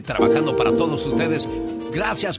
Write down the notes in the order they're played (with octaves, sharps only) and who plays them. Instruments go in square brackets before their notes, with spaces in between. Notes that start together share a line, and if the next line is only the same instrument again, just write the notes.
[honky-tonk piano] A2 E3 A#3 G4 A#4
A2 E3 A#3
A2 A#3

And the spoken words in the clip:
trabajando para todos ustedes. Gracias,